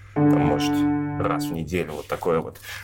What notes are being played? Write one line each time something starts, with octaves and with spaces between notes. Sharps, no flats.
D3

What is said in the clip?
там, может, раз в неделю вот такое вот.